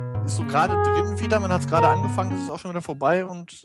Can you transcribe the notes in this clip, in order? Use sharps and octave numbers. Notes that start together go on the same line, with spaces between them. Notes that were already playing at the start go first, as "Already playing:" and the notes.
Already playing: B2
G#2
A#3
F#2 G#4
F#2
A#3
C#3
G#2 A#4
B3
C#4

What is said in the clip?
ist so Ja. gerade drin wieder, man hat es gerade angefangen, ist es auch schon wieder vorbei und